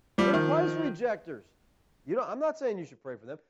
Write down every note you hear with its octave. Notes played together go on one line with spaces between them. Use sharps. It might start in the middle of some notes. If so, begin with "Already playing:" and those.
F3 G3
D#3 F3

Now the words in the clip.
They're Christ rejectors. You know, I'm not saying you should pray for them.